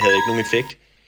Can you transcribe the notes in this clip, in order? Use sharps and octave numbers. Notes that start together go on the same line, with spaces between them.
B5
G#6
A#5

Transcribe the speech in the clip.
havde ikke nogen effekt.